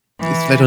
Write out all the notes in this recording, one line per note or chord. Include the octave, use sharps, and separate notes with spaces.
E3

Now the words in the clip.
ist vielleicht auch